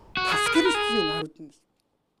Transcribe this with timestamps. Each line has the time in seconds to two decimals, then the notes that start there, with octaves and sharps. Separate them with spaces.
0.17 F#4
0.32 G#4
0.46 A#4
0.55 B4
0.65 A#4
0.75 G#4